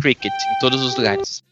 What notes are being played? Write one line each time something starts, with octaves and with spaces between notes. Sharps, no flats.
G5
G4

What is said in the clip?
cricket, em todos os lugares.